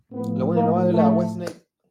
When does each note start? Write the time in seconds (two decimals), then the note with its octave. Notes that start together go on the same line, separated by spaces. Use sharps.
0.12 A2 F3 B3
0.54 A#3
0.94 A3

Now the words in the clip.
lo bueno y lo malo de la Wednesday,